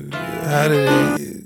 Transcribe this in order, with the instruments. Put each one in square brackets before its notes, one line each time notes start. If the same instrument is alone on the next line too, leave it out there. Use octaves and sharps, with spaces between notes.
[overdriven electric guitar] E3 [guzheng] F4
[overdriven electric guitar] E3 A3
[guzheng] G#4 [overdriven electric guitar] C5
[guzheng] B3 D4
[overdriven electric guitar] D2 G#2